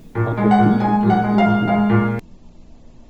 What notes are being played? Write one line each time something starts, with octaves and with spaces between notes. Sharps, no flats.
A#2
G#3
F#5
A#2
G#3 G#5
A#2
F#5
G#3
F5
A#2
G#3 F5
A#2